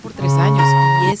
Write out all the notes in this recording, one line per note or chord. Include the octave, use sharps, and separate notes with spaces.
C#3
A#5